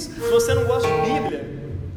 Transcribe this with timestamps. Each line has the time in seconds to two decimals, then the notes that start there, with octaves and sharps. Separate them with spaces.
0.20 A#4
0.83 D#3 A3 G4